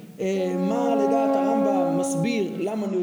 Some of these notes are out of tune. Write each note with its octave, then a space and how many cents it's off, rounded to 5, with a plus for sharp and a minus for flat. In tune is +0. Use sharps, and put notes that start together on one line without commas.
C#4 -20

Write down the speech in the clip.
אה, מה לדעת הרמב"ם מסביר למה